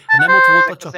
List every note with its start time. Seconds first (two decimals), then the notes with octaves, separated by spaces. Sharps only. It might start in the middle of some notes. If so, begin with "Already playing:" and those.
0.10 A5
0.19 F#5
0.28 C5